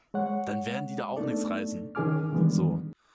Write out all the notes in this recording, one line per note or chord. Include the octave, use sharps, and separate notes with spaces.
G#3 C#5 F#5
A3 B3 D4 D#4 A4 D5
D#3 C#4 G#4 G#5 D6 F6
D#3 E3 G3 G#3 B3 D4